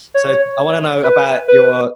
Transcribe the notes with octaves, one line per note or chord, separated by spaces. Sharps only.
C#5
B4
B4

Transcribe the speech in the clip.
So I want to know about your